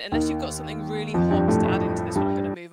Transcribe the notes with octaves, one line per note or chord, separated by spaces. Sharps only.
D#2 D#3
F2 F3
G2 G3
A2 A3
A2 A3
G2 G3